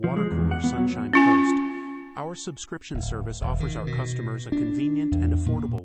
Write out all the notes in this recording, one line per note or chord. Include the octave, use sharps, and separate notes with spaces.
F3
G#3
E2
F#5
B3
F#3
C#4 F4 G#5
D1
E1
D#3
B2
D4
E2
A#2